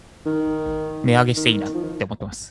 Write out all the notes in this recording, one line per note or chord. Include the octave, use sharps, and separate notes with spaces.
D#3
D#3
F3
D#3